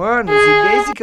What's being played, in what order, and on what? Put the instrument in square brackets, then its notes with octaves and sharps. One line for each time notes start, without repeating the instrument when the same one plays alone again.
[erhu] G#4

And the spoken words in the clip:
anos e desde que